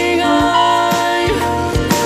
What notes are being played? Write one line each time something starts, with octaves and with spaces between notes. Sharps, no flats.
D4
B5